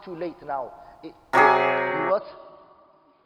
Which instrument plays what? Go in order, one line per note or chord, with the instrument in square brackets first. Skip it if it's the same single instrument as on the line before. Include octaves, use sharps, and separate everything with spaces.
[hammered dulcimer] C3 F#3 G4 G#4